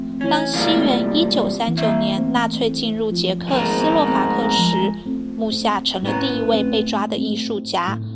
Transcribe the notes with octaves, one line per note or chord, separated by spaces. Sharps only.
C#4
C2 A#2 G3 G#3 A#3 F5
A#3 E5
G#2 G#3 B3 A#4 A#5
B3 C#4 A#5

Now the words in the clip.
当西元一九三九年纳粹进入捷克斯洛伐克时，木下成了第一位被抓的艺术家。